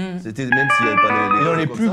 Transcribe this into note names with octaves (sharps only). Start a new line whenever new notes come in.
G#5
D5
D4
D5
B3
D#6
A4